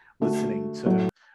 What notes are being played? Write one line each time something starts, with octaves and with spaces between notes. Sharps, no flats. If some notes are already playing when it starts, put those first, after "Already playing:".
D3 A3 F#4 A4
A2 F#3 A3